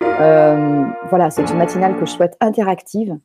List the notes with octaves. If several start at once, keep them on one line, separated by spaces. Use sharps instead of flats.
F4 A#4 D5 F5
A#1 D4 A4 G#5